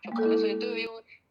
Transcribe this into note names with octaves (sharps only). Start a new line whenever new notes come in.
G#3
A#3
A4
E4